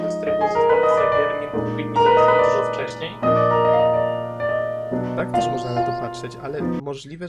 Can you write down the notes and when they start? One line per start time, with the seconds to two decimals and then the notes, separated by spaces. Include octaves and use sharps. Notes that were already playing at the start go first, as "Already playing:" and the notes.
Already playing: F3 G#3 D#4 D#5
0.27 D#5
0.41 G#4 G#5
0.55 A#4 A#5
0.69 B4 B5
0.83 D#5 D#6
0.91 B5
0.97 D5 D6
1.12 D5 D6
1.53 A#2 G#3 D#4
1.96 A#4 A#5
2.06 B4 B5
2.17 D#5 D#6
2.28 B4 B5
2.39 D5 D6
3.22 A#2 F3 A#3 D4 D#5 D#6
3.36 D5 D6
3.51 A#4 A#5
3.65 D#5
3.73 F5
3.79 D#5
3.94 D5
4.40 D5
4.49 D#5
4.91 B2 F#3 D4
5.34 F4 F5
5.76 F4 F5
6.60 F3 B3 D#4